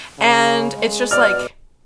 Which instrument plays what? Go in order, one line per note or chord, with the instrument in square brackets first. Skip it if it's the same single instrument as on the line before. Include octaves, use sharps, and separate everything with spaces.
[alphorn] C#3
G#3
[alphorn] B2 [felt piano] D5 F6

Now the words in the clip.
And it's just like